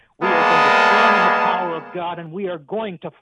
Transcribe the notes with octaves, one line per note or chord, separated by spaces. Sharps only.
G3 G#3 A#3 B3 A5